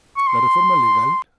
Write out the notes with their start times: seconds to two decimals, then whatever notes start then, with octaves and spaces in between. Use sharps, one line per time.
0.17 C#6
0.27 C6